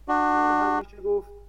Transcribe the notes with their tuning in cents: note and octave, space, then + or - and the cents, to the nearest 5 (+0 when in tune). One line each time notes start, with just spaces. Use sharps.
D4 +25 F#4 +0